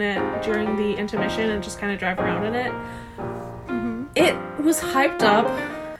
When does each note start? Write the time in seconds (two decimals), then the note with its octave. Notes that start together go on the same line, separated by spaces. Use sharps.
0.16 G#2 G3 C4 F4
0.33 D#4
0.49 F4
0.66 G3 G4
1.16 A#2 F3 C4 D#4
2.17 A#1 G#2 F3 G#3 C4 D#4 G#4
2.67 A#3 A#4
3.18 A#1 A#2 G3
3.69 F4
4.19 G2 F3 C4
4.69 D#4
4.82 F4
4.94 F4
5.07 F4
5.19 F2 C3 D#3 G3 A#3 D4 G4
5.32 G#3 G#4
5.45 C4 C5
5.57 D4 D5
5.70 D#4 D#5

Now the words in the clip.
it during the intermission and just kind of drive around in it. mm-hmm. It was hyped up,